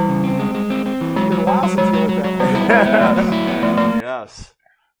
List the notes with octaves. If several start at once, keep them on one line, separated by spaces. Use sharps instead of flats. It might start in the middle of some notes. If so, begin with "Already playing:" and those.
Already playing: E3 G3
C#3
C4
G#3
G#3
C4
C4
E3
F#3 G#3
F#3
F#3 G3
F#3
F#3 G#3
F#3
F#3
F#3
G3 B3
E4
G#3 E4
B3
F#3 A3
F#3
E4
B3
F3 A3
A3 A#3